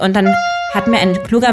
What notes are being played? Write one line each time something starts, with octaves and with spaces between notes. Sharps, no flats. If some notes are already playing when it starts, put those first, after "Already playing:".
F5
C#5